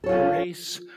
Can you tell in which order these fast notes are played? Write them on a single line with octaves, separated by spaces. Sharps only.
A4 C#5 F4 C#4